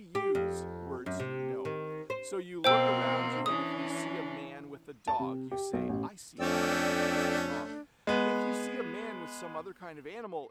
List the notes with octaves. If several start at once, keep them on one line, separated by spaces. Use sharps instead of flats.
G4
F2
F#2
C3
D#3
C5
B2 A#3 C4 C5 G5 E6
E3 C#4 D4 D#6
A5
C3
G4
B1
A1
F2 A3 C#4 D4 D5 G5 E6
G#3 B3